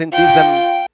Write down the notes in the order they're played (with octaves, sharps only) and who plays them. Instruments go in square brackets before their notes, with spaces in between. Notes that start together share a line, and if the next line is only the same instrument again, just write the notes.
[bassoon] F4 [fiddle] G5